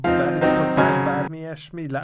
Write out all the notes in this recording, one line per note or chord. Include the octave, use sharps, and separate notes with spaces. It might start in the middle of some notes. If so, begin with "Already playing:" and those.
F3 C4 D#4 F5
D#3 F#3 C4 D#4
C#3 F#3 C#4 G#5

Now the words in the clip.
lehet, hogy kutatás, bármi ilyesmi,